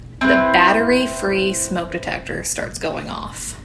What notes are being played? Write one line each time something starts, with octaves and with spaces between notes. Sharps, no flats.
C4 E4 B4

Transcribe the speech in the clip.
the battery free smoke detector starts going off.